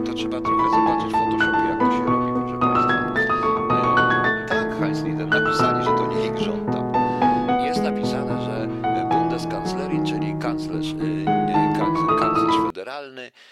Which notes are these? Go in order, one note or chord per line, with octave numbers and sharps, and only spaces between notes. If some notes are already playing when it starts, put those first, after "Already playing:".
Already playing: A2 B3
A2
A2 C#6
B5
A2 A5
G#5
A2
A5
A2
F#6
A2 A5
B3 B5
B2 C#6
B3
B2 D#6
E6
B2 G#6
A3 A6
D#6
A3 C#6
C#6
B2 D#6
C#6
B2 F#6
G#6
A3 A6
A3 G#6
D#3
D#3
A3 F#6
E6
B2 E6
A3 B5
A3
G#3
B2
B3 A5
B3 G#5
B3 F#5
G#3
B2
B2
A2
A2 F#5
E3 G#5
E3
F#3
D#3
D#3
D#3
D#3
D#3
G#3 F#5
D#3 A5
E3 B5
C#6
A3 D#6
E6
A2 D#6
B5